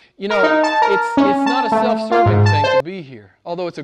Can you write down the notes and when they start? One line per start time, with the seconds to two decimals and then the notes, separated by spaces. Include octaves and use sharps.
0.30 A#4
0.43 D#4
0.63 A5
0.82 A#4
1.17 C#4
1.46 A5
1.72 A3
2.11 F4
2.26 G#2
2.46 A5
2.64 C5